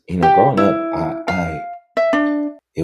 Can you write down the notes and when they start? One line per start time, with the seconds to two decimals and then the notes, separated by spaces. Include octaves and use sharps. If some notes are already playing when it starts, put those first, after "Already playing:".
0.22 G4
0.57 E4
1.28 F5
1.97 E5
2.13 D4